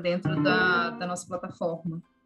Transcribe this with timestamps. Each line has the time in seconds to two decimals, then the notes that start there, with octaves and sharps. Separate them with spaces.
0.25 D#3
0.37 D3
0.49 A3
0.61 F#4
0.73 A#3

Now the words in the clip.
dentro da, da nossa plataforma.